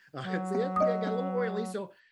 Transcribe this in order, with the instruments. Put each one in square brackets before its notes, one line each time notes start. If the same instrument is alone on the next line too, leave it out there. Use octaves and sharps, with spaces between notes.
[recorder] F#3
[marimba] D#5 D#6